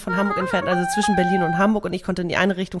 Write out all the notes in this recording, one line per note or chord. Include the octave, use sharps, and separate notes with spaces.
A#4
A#4
G#4
C5
A#4
C#5
G5
G5
G#5
G#5
G5